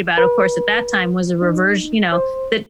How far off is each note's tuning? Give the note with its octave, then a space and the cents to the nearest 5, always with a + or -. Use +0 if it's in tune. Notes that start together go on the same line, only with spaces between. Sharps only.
B4 -35
D#4 -30
C5 +10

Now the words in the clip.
about of course at that time was a reversion you know that